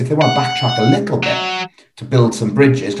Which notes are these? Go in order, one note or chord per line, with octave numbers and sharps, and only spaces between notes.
F#5
F#3